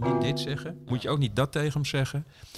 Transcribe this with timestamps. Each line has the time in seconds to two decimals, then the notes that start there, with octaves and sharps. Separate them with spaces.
0.02 D3 B3 C4 F4 F#4 E5